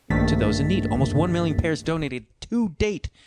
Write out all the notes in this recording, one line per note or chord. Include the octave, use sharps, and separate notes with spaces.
A#1 G2 D#3 A3 A6 B6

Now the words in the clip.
to those in need. Almost 1 million pairs donated to date.